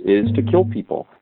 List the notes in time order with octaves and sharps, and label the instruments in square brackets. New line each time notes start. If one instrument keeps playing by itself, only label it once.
[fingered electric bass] G#2 A#3